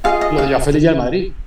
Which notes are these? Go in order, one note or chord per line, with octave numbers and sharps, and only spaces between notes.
F4 G#4 D#5 F5
D#5
F5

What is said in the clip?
lo de Joao Félix y al Madrid.